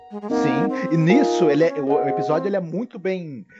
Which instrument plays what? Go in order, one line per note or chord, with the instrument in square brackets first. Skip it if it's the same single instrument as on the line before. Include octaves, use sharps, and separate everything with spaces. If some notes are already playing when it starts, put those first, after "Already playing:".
[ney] G#3
G#3
[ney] A#3 [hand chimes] C4 D#4 A#4 D#5 F#5
[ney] C4
[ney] D#4 [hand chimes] F4 A#4 F5 G#5
[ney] C#4
C4
C#4
[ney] C4 [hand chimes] G#4 D#5 F#5
[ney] C4
C4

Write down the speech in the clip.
Sim, e nisso ele é, o episódio ele é muito bem,